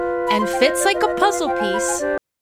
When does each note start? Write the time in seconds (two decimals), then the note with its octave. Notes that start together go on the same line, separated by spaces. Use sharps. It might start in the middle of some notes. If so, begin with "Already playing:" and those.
Already playing: F4 B4
0.28 B5
0.38 F4 C5 C6
0.53 G5
0.65 D#5
0.79 D5
0.92 F4 B4 D#5
1.05 D#5
1.20 D#5
1.33 F5
1.45 F4 C5 G5
1.59 G#5
1.73 B5
1.86 G#5
1.99 D4 G4 C5 D5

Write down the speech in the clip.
and fits like a puzzle piece